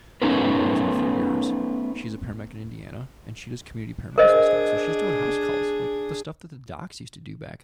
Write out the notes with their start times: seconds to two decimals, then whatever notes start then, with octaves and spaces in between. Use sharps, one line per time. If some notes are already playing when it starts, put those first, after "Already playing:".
0.22 A3 B3 C#4 D#4 A#4 B4
4.18 D4 G#4 A#4 C5 D#5